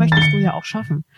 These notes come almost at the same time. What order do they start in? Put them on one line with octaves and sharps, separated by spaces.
A6 G7 C#7